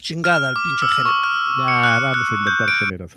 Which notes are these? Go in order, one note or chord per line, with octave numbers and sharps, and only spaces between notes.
F6
D6
E6
C#6
F6
C#7
F#6
F#6
G6
D7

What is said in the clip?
chingada al pinche género. Ya vamos a inventar géneros